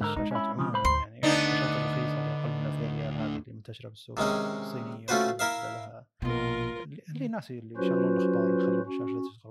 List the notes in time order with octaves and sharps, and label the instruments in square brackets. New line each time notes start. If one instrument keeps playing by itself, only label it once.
[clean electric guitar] G#2 D3 A#4
[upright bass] G#3 C4 [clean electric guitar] D#4
[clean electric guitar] C#4 E4
C#3 F3
C2 C5 B5
[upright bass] D2 [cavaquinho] C6
[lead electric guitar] D2 D3 [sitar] B3 D4 D#4
[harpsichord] C3 D#3 G#3 C#4
A3 C#4 F4 F#4 B4 C5
E4 A#4 E5 F5
[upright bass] A#1 B2 [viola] F4 A#4
[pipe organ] F#3 C#4 F4 F#4 B4 C5
C#4 F#4